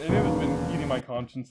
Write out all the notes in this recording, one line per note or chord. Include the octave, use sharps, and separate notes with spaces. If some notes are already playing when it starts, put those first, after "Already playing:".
E1 D#2 C#3 F#3 B3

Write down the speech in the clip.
and it has been eating my conscience